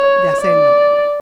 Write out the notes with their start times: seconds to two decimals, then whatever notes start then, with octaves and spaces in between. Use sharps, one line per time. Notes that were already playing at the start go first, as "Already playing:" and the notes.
Already playing: C#5
0.41 D5